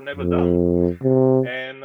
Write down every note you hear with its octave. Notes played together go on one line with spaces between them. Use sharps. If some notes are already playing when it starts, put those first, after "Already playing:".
F2
C3